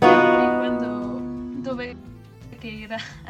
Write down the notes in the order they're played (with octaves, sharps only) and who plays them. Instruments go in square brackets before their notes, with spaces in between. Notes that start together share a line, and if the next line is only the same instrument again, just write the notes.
[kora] B3 D#4 F4 F#4